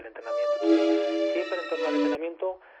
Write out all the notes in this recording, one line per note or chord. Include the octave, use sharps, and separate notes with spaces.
D5
E4 G#4 D5 F5
D5
E6 A#6
D4 B4